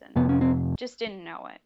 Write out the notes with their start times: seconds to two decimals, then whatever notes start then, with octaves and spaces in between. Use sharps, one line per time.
0.16 F2 C3 B3
0.29 C#4
0.41 C4